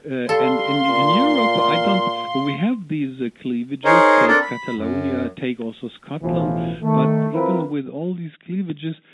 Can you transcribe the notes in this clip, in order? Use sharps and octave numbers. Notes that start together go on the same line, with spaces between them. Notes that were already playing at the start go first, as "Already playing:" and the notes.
G3 A4 F5 C6
A#2
D#4 G#4 A#4 C5 C#5
C4 D4 A4 A#4 D5
B5
F#2
A1 B2 E3 F3
D#3 A3
F3 C4 E4 A#4 B4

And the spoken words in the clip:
Uh, and in, in Europe, I don't. We have these uh, cleavages. Take Catalonia, take also Scotland. But even with all these cleavages,